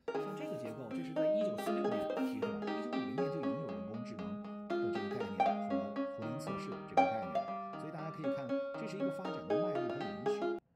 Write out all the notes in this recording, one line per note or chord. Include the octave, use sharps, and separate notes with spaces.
A#4
D#3 G#4
D#4
D#3
C4
D#4
G#3
G4
G#3 F4
G#4
D#4 G4
C5
C4 A#4
G#3 A#4
G#4
D#4 G4
C4 G4
C#4 G#4
C#4
G#3
G#3
G#3
G#3
G#3 F4
G#3 G4
G#4
G#3 A#4
G5
G#3 F5
C#4
C#4
D#3
G3
D#3
C#4 G5
G3
F5
G3
D#3
G3
C#4
C#4
D#3
C#4
D#4 A#4
D#4 G#4
D#4 F4
F4
G#3 G4
G#3 G#4
F4